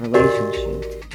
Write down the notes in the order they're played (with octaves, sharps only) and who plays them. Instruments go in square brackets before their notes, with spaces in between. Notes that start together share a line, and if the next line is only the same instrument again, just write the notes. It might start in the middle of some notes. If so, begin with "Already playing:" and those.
[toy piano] D4 F#4 G4 A#4 D5 D#5